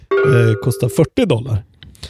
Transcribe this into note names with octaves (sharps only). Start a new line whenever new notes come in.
G4
B4
A4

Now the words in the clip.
eh, kostar 40 dollar.